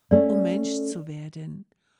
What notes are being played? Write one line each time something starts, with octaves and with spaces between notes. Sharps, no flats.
A3 C#4 D5